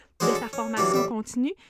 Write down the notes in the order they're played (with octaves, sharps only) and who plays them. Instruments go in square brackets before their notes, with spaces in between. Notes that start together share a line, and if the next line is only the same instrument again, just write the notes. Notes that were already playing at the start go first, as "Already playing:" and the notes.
[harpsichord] G#3 C#4 D4 F#4 G#4 C5
A4
C#4
E3 F#3 G3 D4 E4
A1 G3 E5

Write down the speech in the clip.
de sa formation continue?